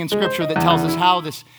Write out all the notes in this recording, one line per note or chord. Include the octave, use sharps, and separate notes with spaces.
G#3
C5
D#5
E2
E2
E4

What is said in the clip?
in Scripture that tells us how this,